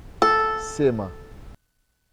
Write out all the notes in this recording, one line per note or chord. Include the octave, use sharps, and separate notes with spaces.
A4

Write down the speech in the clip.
sema